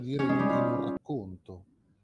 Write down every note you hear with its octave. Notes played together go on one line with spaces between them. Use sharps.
C#4
G#3
G3
F4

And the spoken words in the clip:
dire in un, in un racconto.